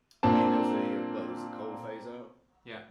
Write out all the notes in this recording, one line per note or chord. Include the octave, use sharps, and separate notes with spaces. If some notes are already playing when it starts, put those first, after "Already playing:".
A#2 A#3 C4 D4 A5